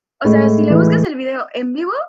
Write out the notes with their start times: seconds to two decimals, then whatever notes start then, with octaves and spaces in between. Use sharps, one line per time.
0.24 A2 G#3
0.70 E3